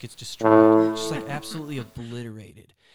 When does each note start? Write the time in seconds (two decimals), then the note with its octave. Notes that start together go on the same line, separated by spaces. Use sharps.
0.42 A2